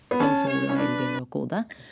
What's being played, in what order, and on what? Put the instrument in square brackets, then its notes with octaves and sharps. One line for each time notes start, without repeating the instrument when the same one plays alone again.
[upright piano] B3
[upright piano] C#4 [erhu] A5
[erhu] C#5
[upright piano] C#4
[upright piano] D4 [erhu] B4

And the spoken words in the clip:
Som Sol og elbil og Kode.